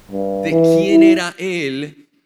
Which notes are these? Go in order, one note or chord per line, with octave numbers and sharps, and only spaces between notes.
G2
E3
E4